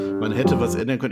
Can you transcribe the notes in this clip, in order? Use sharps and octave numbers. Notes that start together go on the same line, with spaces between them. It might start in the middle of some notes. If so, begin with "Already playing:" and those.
Already playing: G2 G3
F2 F3